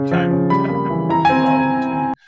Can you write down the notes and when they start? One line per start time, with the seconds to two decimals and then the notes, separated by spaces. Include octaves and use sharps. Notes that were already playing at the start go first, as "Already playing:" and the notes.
Already playing: C#3
0.11 F3
0.31 C#3
0.50 G3 B5
0.70 A#3
0.90 E3
1.09 E4 A#5
1.25 C4 G#5